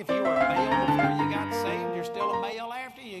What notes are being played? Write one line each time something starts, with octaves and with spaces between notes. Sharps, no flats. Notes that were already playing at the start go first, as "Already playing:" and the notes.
C4 D5
C4 E5
E5
D2 F5
C4 A5
D2 A#5
D3 A5
F5
D3 G5
G2 A#5
G2
A#3
F3
A#3
A#3
A#3
C6
A#3 A#5